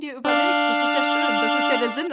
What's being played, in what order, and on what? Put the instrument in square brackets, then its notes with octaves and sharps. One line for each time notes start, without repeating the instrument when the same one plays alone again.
[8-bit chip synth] D4 F5